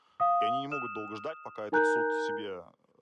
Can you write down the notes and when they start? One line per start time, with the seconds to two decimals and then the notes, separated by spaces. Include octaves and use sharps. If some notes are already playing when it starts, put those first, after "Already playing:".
0.20 F5 D#6
0.71 D#6 F6 E7
1.72 D#4 A#4 G#5 A#5 F#6 G6